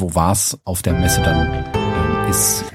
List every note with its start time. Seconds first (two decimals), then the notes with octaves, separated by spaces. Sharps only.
0.90 D1 C3 E3 G5
1.74 A1 G#2 G4 A4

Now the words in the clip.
wo was auf der Messe dann ähm, ist,